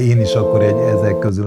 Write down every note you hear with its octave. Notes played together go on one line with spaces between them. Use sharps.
E3 A#3 A4 C5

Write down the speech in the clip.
én is akkor egy, ezek közül